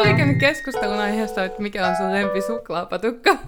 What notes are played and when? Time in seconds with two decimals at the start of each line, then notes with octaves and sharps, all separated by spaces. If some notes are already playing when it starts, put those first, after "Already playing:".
0.04 A2 C3 E3 A#6 C7
0.40 A#6
0.74 A4 B4 F#5
1.83 E5 F#5 G#5
2.22 B4 D5